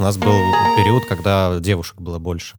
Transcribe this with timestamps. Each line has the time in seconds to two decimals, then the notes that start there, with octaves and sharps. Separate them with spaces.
0.22 A#3 A#4 A#5
0.53 G#4
0.65 A#3 A#4